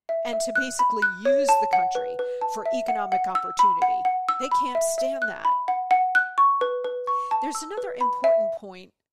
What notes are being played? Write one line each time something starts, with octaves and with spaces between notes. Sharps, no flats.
E5
E5
F#6
B5
F#6
C#5
A5
F#5
B4
B4
A5
E5
F#5
F#5
E6
B5
F#5
F#5
E6
B5
E5
E5
F#6
B5
F#5
F#5
F#6
C#6
B4
B4
C#6
A5
E6
B4
B5
E5